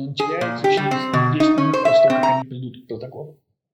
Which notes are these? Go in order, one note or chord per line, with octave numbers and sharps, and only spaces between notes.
G#4
A#2
G4
G3
C4
B2
D#4
C#4
C5
E5
C4
A#5